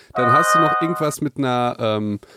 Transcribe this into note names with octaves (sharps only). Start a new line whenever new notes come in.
C#4 C5 D#5 F#5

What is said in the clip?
Dann hast du noch irgendwas mit einer, ähm,